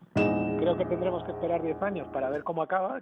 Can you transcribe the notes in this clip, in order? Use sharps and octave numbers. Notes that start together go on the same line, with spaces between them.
A#1 E2 G#3 D#4 D#5 E7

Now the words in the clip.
creo que tendremos que esperar 10 años para ver cómo acaba.